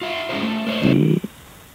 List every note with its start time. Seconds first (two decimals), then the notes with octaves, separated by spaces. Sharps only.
0.01 F4 E5
0.29 G#3 C#4 F4 G#4 A#4 C5
0.43 A3
0.67 A#4 C5 C#5